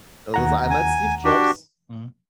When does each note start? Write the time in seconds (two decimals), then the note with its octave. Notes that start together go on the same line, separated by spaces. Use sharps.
0.34 D#2 F#5 A#5
0.71 G#5
1.25 D4 F#4 G4